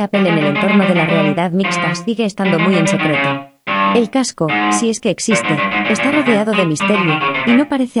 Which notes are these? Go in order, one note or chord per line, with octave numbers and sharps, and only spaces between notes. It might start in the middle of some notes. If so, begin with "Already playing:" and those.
G3
G#3
G3
G#3
G#3
G3
F3
G3
F3
G3
G#3
G3
G3
D#3
C#3
G2
G#2
A#2
G#2
G2
G#2
A#2
A#2
C3
C#3
G#3
G3
F3
D#3
C#3
C3
A#2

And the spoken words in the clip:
Apple en el entorno de la realidad mixta sigue estando muy en secreto. El casco, si es que existe, está rodeado de misterio, y no parece